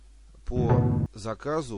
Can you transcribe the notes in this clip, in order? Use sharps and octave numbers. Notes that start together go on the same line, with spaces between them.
F#1 D#2 A2
B2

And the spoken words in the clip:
по заказу